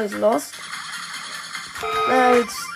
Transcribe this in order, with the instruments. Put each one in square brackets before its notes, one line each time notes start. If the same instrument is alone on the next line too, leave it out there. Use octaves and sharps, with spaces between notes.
[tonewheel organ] A4 F5 G5 [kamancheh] D#6